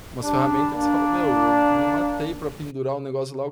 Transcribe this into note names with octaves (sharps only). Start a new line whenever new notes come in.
G3 D4
A#3 D4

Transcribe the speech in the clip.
Umas ferramentas que você fala, meu, eu me matei para pendurar um negócio lá, o